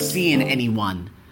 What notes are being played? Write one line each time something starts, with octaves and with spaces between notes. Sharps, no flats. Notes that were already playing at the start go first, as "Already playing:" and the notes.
Already playing: D3 A3 C4
D3 G3 C4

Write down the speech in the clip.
seeing anyone.